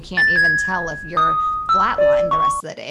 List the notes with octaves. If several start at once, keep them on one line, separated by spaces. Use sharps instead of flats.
A6
G#6
D#6
E6
D5
C#6